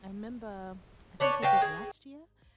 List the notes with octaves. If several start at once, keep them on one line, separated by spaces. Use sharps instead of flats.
D4 B4 C#5
F#4 B4 F5 G5
G#4